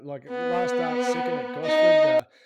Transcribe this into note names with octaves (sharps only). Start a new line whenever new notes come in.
B3
D#4